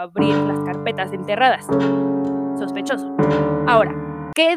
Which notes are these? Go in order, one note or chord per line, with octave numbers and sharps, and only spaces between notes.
G2 D3 G3
C#3 F#3 A3 C#4
D#2 D3 G3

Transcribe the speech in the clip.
abrir las carpetas enterradas. Sospechoso. Ahora, ¿qué